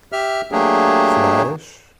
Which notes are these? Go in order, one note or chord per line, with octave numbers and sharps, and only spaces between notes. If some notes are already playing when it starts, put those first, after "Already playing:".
G4 E5 F6
F#3 A3 A#3 D4 G4 G#4